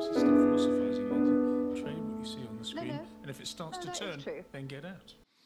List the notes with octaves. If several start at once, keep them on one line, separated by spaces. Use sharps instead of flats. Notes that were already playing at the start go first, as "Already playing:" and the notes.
Already playing: E4 G#4
B3 D4
B3 D4
A3